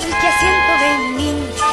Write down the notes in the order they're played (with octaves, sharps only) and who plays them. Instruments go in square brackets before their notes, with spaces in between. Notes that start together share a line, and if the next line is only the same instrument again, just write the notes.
[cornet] G#5 [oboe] C6